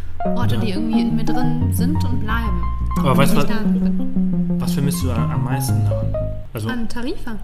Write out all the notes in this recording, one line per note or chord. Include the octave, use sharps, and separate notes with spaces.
F5
F#3 D#5
G#2
F#3 F#5
D#4
A#3 G#5
D#3
D#4 G#5
F#5
D#3 G#5
F#2 A#5
F3
F#2 A#5
C#3
A#1 C6
A#5
A#1 C6
A#1 C6
A#1
C6
F3 C#6
F3
G#3
G#3
F#3
F#3
C4
F#3
F3
F3
F3
F3
C6
F2 C#6
D#3 C6
C3 A#5
C3 G#5
G#2 F5
G#1
C#5
G#1
D#5
G#1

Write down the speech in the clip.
Orte, Ja. die irgendwie in mir drin sind und bleiben. Auch Aber wenn ich was- da bin. Was vermisst du am meisten daran? Also, An Tarifa.